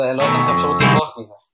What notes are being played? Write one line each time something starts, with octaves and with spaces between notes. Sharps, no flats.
B2 D#3 A3 G#5 C#6 E6
F2
C2 D#3 G#3 C5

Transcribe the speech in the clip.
לא הייתה לך אפשרות לברוח מזה.